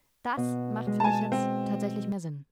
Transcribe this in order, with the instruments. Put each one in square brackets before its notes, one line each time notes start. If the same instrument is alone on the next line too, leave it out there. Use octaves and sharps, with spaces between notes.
[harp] B2
G#3
[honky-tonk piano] G#5 A5
C4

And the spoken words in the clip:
Das macht für mich jetzt tatsächlich mehr Sinn.